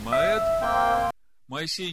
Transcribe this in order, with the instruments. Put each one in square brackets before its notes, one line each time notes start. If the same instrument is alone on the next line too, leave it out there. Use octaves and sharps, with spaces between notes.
[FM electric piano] E5
[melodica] A#3 C4 G5